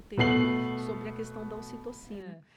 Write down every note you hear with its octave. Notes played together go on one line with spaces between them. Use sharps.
B2 A3 B3 C7 F#7